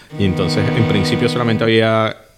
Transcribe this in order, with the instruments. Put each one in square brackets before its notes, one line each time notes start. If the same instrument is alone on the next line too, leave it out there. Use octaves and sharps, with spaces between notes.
[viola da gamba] D#3 B3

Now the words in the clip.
y entonces, en principio, solamente había,